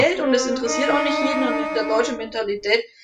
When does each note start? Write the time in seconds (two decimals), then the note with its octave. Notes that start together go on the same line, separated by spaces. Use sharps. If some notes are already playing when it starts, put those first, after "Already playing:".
0.19 C4
0.66 D4 D#4